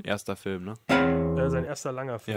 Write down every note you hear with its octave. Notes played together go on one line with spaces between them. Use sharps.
E2 C4 C#5 F5 F#5 B5